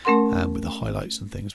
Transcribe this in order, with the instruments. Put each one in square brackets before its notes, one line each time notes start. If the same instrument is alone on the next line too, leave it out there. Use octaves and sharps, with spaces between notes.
[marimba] A3 C#4 A#4 F#5 C6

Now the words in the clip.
um, with the highlights and things.